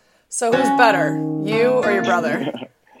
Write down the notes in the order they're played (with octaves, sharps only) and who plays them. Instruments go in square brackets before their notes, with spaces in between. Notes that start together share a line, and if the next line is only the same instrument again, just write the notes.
[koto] C#4 F#4
[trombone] D#3
[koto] A3
[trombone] A#3 [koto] F4